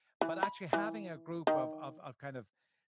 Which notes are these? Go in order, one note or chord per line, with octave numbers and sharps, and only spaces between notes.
E3
B5
E3
D#3